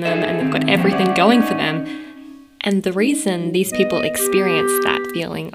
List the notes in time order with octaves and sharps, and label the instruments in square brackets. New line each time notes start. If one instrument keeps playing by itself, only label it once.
[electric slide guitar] D#4 G#4 A4 E5
D#3 C4
F3 F#3 A#3 C#4 C5 G5
C#4 G4 D5 E5 F#5
C#4 D#4
[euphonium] D#4
F#3
[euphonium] B3 [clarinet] D#5
[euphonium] B3 [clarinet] G4